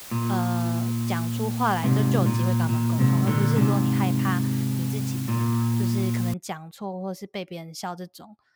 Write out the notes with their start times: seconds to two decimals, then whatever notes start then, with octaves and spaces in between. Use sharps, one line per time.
0.11 A#2
1.83 G#2 C3
2.26 A#2
2.69 A#2
2.99 G#2 C3
3.27 A#2 D3
3.56 G#2 C3
5.28 A#2